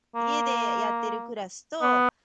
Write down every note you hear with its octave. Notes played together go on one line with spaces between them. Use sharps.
A#3
B3